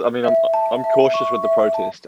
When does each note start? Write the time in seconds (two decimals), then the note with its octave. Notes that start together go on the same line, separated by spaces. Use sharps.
0.24 E5
0.54 A5
0.84 E5
1.14 C#6
1.44 E5
1.74 A5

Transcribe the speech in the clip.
I mean, I'm. I'm cautious with the protest.